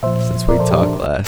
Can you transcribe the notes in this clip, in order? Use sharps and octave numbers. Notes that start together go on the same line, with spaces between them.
A#2 F3 C5 E5
A#2 F3 A#4 D5
A4 C5
G4 A#4
D4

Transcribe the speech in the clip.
since we talked last.